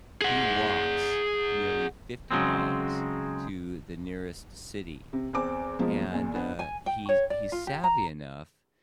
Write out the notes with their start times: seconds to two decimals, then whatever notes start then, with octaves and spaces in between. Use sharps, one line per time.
0.22 G#4 F#5
2.31 C#3 F#3 G#3 C4
5.13 C3
5.33 E2 C4 D6
5.79 B2 F3 G#3 A#3
6.11 E2 A#2
6.34 B3 D4
6.59 G#5
6.86 G5
7.09 C#5
7.30 D5
7.52 F4
7.67 G4
7.84 A#5